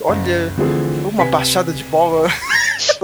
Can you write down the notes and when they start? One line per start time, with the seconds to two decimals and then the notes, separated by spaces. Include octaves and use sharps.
0.08 F#1
0.58 D3 E3 F3 A3 C4 G#4
1.18 C3 B4 G#5 B6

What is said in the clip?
Olha. Foi uma baixada de bola.